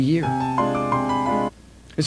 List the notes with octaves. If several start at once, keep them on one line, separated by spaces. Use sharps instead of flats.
C3 G#5
A5
G#3 D4 F4 C6
D6
C3 C6
B5
G#3 D4 F4 B5